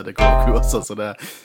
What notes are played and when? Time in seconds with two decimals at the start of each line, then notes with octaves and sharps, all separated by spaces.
0.18 F1 C3 C4 D#5